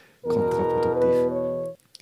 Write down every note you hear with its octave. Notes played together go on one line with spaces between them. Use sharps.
E2 B2 A#4
B4
C#5